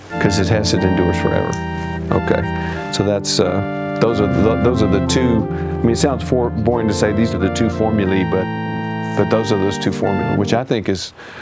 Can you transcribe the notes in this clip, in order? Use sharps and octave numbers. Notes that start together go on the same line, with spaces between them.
F2 E3 A3 D4 F5 A5
G5 A#5
E2 E3 G3
F5 A5
G5 A#5
D3 G3 D4 F5 A5
D5 F5
E2 C3 F3 C4 D5 F5
C5 E5
A4 C5
E2 D3 F3 G4
F4
F2 D3 F3 A#3 A4 C5
C5 E5
D5 F5
C5 E5
A2 E3 A3 G5 A#5
D3 G3 A#3
F5 A5